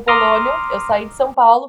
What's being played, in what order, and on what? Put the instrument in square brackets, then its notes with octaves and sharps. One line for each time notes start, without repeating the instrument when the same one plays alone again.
[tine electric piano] A#5 C6 D6 D#6 F6 A#6